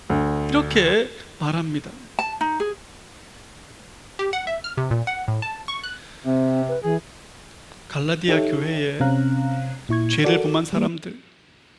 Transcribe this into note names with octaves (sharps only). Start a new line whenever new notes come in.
D2
A5
D#4
G#4
G4
F#5
E5
F6
C3
A#2
F#5
A2
A5
C#6
F#6
C3 C4
B4
E3 G#4
D#4 G4 A4 C#5 E5
C3 C4 C#4 F5 A#5 F#6
A#2 E4 C#6 G#6
F#4 A4 A#4 D5
G3 A#3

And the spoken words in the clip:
이렇게 말합니다. 갈라디아 교회에 죄를 범한 사람들,